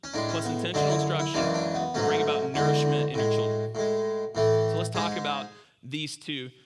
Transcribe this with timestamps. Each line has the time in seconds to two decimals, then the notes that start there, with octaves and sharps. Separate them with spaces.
0.04 C#4
0.14 A2 G#3 D4
0.29 C#4
0.45 B3
0.74 F#2 D3 G#3 D4
0.90 E4
1.19 E4
1.34 F#2 C#3 E3 G#3 D4
1.54 D4
1.75 B3
1.94 G#2 F#3 A3 C#4
2.54 E2 D3 G#3 F#4
3.14 A2 G#3
3.75 A2 G#3
4.35 A2 E3 A3
4.95 G#2 G#3 G#4